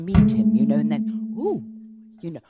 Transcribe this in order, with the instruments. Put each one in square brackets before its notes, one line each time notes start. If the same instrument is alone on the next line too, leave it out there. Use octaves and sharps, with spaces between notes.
[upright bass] G#3 A3